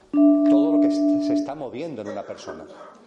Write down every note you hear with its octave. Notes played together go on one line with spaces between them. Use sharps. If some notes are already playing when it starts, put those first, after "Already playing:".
D4 E5